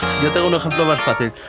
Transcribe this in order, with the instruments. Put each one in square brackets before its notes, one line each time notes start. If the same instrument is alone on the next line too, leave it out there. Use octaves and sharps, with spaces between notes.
[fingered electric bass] F2 [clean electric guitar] D3 C#4 [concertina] A#3 F4 G#4 [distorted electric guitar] A#4
[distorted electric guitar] F4 [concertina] D#5 G5 E6
[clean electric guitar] A4 A#4 D5 [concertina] A#5 C#6 F6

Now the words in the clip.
yo tengo un ejemplo más fácil.